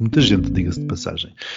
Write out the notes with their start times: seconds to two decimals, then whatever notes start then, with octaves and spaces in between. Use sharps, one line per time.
0.13 D4
0.19 G#1 B3 C#4
0.39 G#1
0.58 D3
0.77 D3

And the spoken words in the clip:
muita gente, diga-se de passagem.